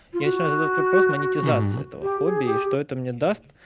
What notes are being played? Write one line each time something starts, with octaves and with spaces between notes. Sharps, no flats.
F4
F#4
G4
G#4
G4